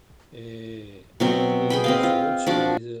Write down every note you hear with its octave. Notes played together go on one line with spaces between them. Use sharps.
B2 F#3 C4
G#4 G5 B5
C4 D#5 F5
F4
F3 D4 F#4